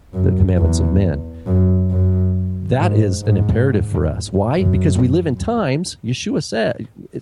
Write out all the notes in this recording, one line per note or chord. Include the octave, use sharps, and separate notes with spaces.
F#2
E2
F#2
F#2
G#2
G#2
F#2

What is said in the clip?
the commandments of men. That is an imperative for us. Why? Because we live in times, Yeshua said,